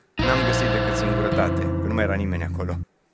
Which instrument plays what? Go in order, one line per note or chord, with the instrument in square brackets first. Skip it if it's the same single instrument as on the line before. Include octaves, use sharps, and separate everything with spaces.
[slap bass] A#1 [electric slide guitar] D#4 E4 C5
[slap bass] F2 C#3 E3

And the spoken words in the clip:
n-am găsit decât singurătate, că nu mai era nimeni acolo.